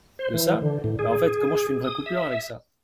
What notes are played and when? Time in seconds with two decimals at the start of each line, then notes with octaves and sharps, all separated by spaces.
0.19 C5
0.34 E3
0.62 D3
0.84 A2
0.99 G#4
1.84 D#6
2.06 E5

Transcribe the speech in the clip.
de ça. Bah, en fait, comment je fais une vraie coupure avec ça?